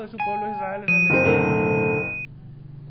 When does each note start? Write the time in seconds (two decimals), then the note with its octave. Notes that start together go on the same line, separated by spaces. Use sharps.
0.20 G#5
0.88 F3 D#7
1.10 F#1 C4
1.25 B1 A2 D3 A4 A#4